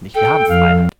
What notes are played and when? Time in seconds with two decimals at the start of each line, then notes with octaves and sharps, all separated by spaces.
0.15 A4 G5
0.49 F2 F5